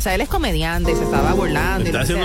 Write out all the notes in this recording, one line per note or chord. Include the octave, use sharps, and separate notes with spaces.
G#2 A#3 F4
D#2 B2 F#3 G3 C4
G2 G#5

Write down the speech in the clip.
sea, él es comediante y se estaba burlando. y Está haciendo